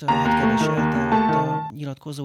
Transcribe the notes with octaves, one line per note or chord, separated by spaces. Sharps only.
D#2 A#5
D#2
A3
D#3
D#2
D#2
A3 A5
D#3